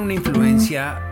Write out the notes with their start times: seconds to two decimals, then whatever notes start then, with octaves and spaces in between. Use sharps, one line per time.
0.17 F4
0.25 B3
0.34 A3